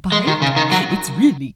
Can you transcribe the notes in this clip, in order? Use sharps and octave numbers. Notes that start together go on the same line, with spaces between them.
G#3
D#3
C#3
D#3
F#3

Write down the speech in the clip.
bite? It's really